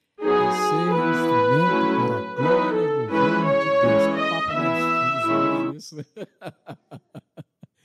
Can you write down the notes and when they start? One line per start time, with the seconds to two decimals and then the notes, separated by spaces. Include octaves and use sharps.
0.23 F#3 B3 D#4 G#4
0.95 E3 B3 E4 B4
1.67 F#3 A3 C#4 E4
2.39 E3 B3 D#4 B4
2.75 A4
3.11 E3 G#3 C#4 E4 B4
3.46 C#5
3.82 E3 G#3 C#4 E4
4.19 D#5
4.54 E3 B3 E4 E5
5.27 D#3 G#3 C#4 E4